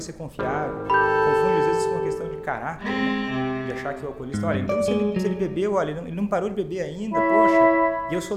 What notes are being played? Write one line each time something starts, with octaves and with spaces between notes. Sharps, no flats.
G#1 G3
G4 A4 B5 G6
G#3 C4
C3
G#2
G2
D5
G#3
F#3
E4 C#5 E5 B5